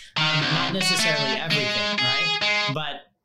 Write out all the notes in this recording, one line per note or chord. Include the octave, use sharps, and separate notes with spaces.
D#3
C2
F#4
A3
G#3
G#4
G#3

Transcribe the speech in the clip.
Um, not necessarily everything, right? But